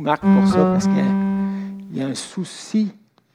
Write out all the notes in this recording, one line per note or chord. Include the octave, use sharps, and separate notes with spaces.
G3
F#3
G3